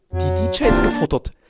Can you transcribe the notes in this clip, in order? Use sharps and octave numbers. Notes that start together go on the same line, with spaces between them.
F2 F#3
D1 E2 C3 A#3 D4 F4